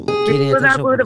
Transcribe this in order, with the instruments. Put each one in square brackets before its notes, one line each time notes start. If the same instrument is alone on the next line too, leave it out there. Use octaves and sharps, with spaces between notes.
[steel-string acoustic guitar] G#4